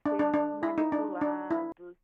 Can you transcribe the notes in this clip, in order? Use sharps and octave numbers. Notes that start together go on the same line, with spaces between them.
D4
D4
D4
E4
D#4
D4
D4
E4